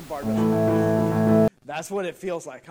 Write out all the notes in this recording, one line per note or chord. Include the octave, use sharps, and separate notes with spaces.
A2
E3 A3
A2
E3 A3
A2
E3 A3
A2
E3 A3